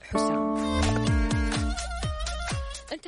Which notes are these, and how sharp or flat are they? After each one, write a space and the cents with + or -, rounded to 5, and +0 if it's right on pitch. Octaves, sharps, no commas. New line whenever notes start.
A3 +0 D4 -5 C#6 +0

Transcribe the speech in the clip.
حسام. أنت